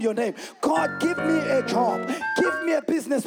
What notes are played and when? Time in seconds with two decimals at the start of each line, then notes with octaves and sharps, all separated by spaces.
0.76 F#1 F6 A6
1.18 A1
1.66 F#3 A#3
1.88 E5
2.21 A5 G6
2.44 D#5 C#6 F6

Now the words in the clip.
your name. God give me a job. Give me a business